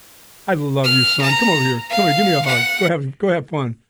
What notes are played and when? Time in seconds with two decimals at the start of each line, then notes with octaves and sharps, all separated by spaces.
0.84 F6
1.21 A#5
1.90 F5
2.46 F#5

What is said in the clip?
I love you, son. Come over here. Come here. Give me a hug. Go have go have fun.